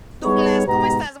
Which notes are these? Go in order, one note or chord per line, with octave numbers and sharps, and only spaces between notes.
G3 B3 D#4 G#4 C#5
G#2 B2 B3 G4 A#5